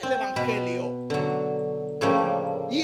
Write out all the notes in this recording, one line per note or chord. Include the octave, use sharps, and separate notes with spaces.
C4
B2 B4 B5
D3 F#3
A2 C#3 F3 G3 A3 A#3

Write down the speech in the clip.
el Evangelio. Y